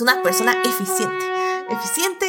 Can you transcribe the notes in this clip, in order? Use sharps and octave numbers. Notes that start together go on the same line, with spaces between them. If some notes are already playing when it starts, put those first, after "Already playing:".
F#4
F#4
A#4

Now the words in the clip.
una persona eficiente. Eficiente,